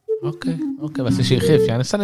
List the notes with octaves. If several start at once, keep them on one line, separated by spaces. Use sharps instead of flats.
A4
F4
C4
D#4
C#4
D#4
C#4
A#2 F#3 C4 C#4
F#4
A#4
A4